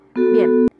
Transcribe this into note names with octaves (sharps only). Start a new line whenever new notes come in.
B3 F#4 A4